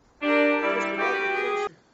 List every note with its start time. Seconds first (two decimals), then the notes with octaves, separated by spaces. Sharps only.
0.22 D4 G4 A#4
0.61 G3 E4 D5
0.97 F#4 G4 B4
1.34 G#4